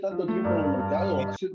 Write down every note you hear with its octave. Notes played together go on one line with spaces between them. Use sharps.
F3
A3
G2 A#4 D5
G2
G2
G2
G3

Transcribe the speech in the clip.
tanto tiempo en el mercado, hacer